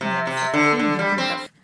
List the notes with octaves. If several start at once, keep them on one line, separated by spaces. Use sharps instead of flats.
C3
C3
D3
D3
G3
C4